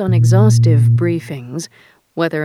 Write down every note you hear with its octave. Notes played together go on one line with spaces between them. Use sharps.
A#2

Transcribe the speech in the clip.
on exhaustive briefings, whether